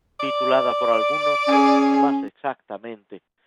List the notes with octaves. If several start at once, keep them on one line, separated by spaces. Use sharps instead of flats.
D5
C#4 G#4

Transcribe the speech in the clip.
titulada por algunos más exactamente